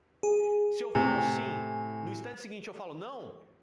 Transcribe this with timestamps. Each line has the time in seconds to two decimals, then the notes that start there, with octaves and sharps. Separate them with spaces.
0.23 G#4
0.95 A2 C3 G#5